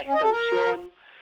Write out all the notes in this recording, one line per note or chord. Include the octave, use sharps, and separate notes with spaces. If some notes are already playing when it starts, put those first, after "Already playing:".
C#4
D#5
A4
A#4